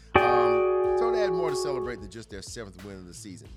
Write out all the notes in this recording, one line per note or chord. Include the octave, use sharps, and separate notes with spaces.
F#4 G#4 D5 G5 G#5